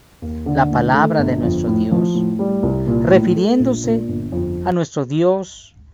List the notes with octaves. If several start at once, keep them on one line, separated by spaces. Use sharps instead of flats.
D#2
D3
A2
A3
G1
F2
A2
F3
A2
G3
C2
A#2
A2
A3
A#1
A#2
G1
F2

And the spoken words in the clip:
la palabra de nuestro Dios, refiriéndose a nuestro Dios